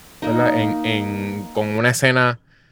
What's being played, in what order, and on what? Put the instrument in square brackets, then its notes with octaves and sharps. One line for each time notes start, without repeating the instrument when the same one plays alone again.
[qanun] A#3 D#4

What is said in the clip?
¿verdad? En, en- con una escena